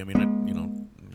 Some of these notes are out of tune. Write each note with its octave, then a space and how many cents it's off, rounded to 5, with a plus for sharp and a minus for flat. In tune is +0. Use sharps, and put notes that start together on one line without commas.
G#3 +0 B3 -45